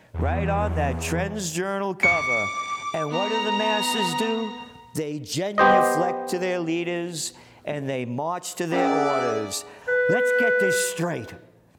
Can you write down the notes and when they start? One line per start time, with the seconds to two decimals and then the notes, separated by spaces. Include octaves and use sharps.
0.14 E2
2.03 D6 C#7
3.09 B3 A#5
5.58 B3 G4 C5 D#5
8.72 A#3 C#4 G#4 A#4 D5 E5 F#5 G5
9.88 B4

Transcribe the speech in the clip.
right on that Trends Journal cover. And what do the masses do? They genuflect to their leaders and they march to their orders. Let's get this straight.